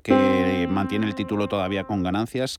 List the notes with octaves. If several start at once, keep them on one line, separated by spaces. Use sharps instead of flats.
C4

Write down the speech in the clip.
que mantiene el título todavía con ganancias,